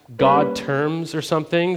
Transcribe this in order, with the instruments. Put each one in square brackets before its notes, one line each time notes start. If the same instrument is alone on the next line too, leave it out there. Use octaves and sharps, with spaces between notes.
[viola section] G3 A#3 C#4 B4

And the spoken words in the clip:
God terms or something.